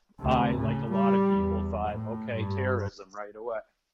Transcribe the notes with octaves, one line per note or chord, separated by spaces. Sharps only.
D2 C3
A2 C#3
G3
E2
A2
G2